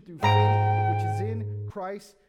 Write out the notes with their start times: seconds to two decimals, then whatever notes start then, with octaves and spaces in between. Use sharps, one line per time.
0.23 G#2 G5 A#5 D7